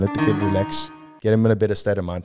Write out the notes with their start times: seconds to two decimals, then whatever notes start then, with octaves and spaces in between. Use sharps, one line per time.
0.06 D4
0.18 D#3
0.30 F#3
0.41 D#4